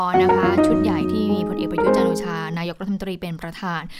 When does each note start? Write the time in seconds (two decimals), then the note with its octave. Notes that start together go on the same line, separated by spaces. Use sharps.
0.14 F#2 F#4 F#5
0.29 A#4 A#5
0.43 F#2 F4 F5
0.57 D#4 D#5
0.72 F#2
1.01 F#2
1.29 G#3
1.58 D#4
1.78 A#4
1.86 G#3 C4 C5
1.98 A#4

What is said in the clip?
นะคะ ชุดใหญ่ที่มีพลเอกประยุทธ์จันทร์โอชา นายกรัฐมนตรีเป็นประธาน